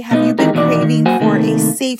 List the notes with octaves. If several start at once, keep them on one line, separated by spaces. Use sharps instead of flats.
B2 B3 D#4
D#3 E3 G#3 D#4 G4 A#4
E2 B2 D#3 A#3 D5
D#3
F#3 A#3 F#4 C5 F#5 G#5
C3 D#3 A3 A#3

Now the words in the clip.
Have you been craving for a safe